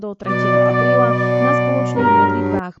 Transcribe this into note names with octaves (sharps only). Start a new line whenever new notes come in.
B2 F#3 D5
D5
D5
G2 F#3 A#4